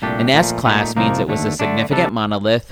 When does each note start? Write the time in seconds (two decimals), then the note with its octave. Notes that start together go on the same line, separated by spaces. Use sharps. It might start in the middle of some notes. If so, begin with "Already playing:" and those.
0.02 C2 A#2 A3 D4 G4
0.34 A#2 F3 A3
0.65 A#2 A3 D#4 G4
0.97 C2 C3 F3 A#3 D#4
1.28 D#2 D3 A3
1.60 D3 A3 D4
1.91 C3 G3 D4 A4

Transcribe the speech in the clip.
an S class means it was a significant monolith.